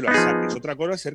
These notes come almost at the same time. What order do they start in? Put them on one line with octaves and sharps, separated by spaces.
B3 D#4 G#4 F3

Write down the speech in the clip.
las saques, otra cosa es ser